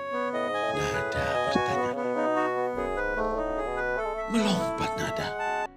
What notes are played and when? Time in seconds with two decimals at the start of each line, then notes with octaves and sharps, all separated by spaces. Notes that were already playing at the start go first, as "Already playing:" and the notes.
Already playing: C#5
0.12 B3
0.33 A2 D#5
0.49 G#2
0.54 G#5
0.63 A2
0.74 G#4
0.79 G#2
0.93 A2 B4
1.14 C#3 D#5
1.34 B2 G#5
1.46 C#3
1.54 B2 F#4
1.69 C#3
1.75 B3
1.81 B2
1.93 C#3 B3
2.04 B2
2.15 C#3 D#4
2.26 B2
2.36 F#4
2.56 B3
2.76 F#2 G#4
2.96 G#2 B4
3.16 G#2 A3
3.31 G#2
3.36 A2 D#4
3.57 G#4
3.67 B2
3.77 B4
3.97 A3 A4
4.05 G#3
4.14 A3 E5
4.38 B3
4.59 E4
4.78 A4
4.98 E5
5.07 A3
5.19 G#3 F#5
5.39 A5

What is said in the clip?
Nada bertanya lagi. Melompat nada.